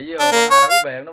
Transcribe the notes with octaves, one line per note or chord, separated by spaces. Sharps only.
D4
A#3
C#5
F5